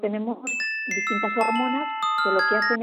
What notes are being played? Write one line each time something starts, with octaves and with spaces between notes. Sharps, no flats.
E7
A6
C7
E6
A5
F#7
D#6
F6
G#6
A#6